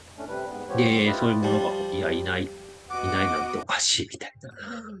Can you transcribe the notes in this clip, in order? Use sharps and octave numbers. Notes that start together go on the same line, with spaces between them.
A2 A3 C#4 D4
C3 G3 B4
G#2 B3
F3 B3 C4 G4 C#5
D#3
E4 F4 G4 B4 D5 D#5
F3 G3
B3 F#4 D#5 F#5 D6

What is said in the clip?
で、そういうものが、いや、いない、いないなんておかしいみたいな。